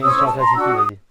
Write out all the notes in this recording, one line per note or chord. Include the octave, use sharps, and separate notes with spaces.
C#4 C5 D#6 E6
A5
A5 A#5 C6
D4 F#4 E6
D#6